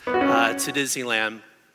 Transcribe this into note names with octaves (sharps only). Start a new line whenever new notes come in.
B3
F#4
C#4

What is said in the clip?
uh, to Disneyland,